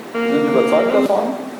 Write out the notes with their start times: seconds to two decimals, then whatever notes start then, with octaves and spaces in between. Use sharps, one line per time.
0.14 A#3
0.90 C4